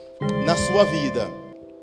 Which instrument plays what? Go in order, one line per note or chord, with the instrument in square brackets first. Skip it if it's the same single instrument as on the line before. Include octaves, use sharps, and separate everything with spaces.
[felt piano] E1 [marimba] C#3 G3 G#4 [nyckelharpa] C5 C6 [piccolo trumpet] D5